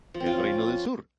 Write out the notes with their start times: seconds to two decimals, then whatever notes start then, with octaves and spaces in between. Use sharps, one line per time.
0.14 F3
0.20 C4
0.26 F4
0.32 C#4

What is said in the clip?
el reino del sur.